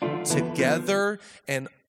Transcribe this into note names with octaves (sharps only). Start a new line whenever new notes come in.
D3 F3 A3 D4 F4
E2 B2 B3 E4 A4
D2 D3 F3 B3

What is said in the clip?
together and